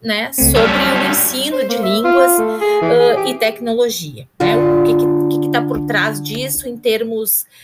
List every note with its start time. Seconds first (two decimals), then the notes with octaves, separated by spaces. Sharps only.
0.38 C#2 A3 C4
0.56 F#2 G3 E6 F6
1.52 C5
1.69 A#3
1.83 E5
2.04 F4
2.20 F4
2.38 A3
2.60 G#4
2.81 E3
2.99 G#4
3.16 G4
4.40 D3 D4 F4 F#4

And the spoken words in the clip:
né, sobre o ensino de línguas uh, e tecnologia, né, o que está que, que tá por trás disso em termos